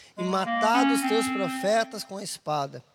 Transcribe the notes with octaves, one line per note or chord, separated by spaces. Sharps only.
G#3
A#3
C#4
C4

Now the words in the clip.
e matado os teus profetas com a espada.